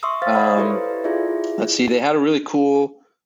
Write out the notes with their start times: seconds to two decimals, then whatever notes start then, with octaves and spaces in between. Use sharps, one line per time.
0.03 E5 C6 C#6 D#6 E6
0.22 C5 F5 F6 A6
0.35 C#5 D5 E5 F5 B5 C6
0.58 E4 G4 A4 B4 C6
1.04 E4 F4 G#4 D5 E5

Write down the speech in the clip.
Um, let's see, they had a really cool,